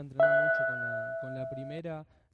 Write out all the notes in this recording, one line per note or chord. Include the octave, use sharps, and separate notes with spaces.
E5 F#6